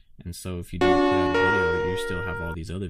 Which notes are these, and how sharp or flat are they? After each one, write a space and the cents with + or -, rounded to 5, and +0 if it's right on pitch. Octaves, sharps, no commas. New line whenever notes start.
D4 -40 F#4 -35
F#4 +0 A#4 +0